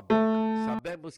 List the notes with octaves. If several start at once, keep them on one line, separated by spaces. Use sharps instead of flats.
A3